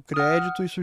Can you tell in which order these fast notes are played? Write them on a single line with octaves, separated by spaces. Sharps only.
D#6 F6 F#5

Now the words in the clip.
crédito, isso